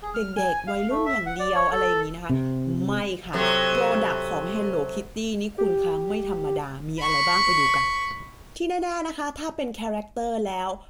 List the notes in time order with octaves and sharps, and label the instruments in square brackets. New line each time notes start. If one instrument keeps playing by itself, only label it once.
[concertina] G#4
F6
G#5
F5
A3
E5
F#5
D5
C#5
A4
[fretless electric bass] C3
[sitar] C3 F#3 A3
[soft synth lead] G4
[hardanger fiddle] B5 C#6